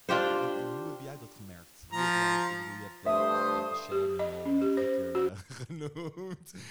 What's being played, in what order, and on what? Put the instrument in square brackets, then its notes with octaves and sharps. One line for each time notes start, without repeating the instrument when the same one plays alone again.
[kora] D4 F4 G4 C5
[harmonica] F3 A#5
[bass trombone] G2 [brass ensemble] A3 C5 [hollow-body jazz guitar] E5 [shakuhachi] D#6
[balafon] G4
D#5
C#4
G4
C5
F#4